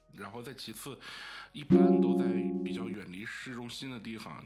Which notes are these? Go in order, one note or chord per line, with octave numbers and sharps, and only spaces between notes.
F#3 G3 C#4 F4 F#4